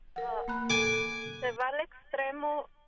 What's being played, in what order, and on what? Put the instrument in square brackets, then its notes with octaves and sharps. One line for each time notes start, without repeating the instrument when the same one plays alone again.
[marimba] A#4 F#5
A#3 B5 F#6
[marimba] A4 [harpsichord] G#5 D6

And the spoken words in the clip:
Ah, se va al extremo